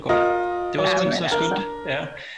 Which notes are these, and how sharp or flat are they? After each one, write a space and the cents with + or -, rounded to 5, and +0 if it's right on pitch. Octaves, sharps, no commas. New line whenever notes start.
F4 +25 A#4 +0 D#5 +0
F#3 +30 C#5 +40
D4 +0 A#4 +5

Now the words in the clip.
godt. Det var simpelthen ja, så skønt. Altså. Ja.